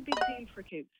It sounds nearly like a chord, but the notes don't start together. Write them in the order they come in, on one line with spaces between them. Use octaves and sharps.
B5 D#5 F#5